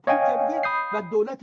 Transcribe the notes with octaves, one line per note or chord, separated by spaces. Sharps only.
C#5 D#5 F5 G5 G#5
B5 D#6 G6 C7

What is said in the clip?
پول جمع و دولت